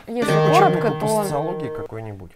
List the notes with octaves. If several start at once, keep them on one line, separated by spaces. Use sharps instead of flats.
D4
D#3 D#4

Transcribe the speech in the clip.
Если и коротко, то по социологии какой-нибудь.